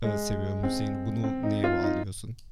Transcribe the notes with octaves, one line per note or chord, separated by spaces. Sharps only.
G#3
C4
C4
D#4
F4
D#4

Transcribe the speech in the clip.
seviyor müziğini. Bunu neye bağlıyorsun?